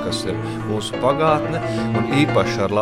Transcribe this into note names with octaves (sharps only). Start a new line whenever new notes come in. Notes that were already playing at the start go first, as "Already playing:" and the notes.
Already playing: D4 D5
A2
E3
E3
A2
A2
E3 C#4 C#5
E3 C#4 C#5
A2 D4 D5
A#2 E5
F5
A#2 E4 E5
A#2
A#2 F4 F5
A#2 G4 G5
A#2 F4 F5
A#2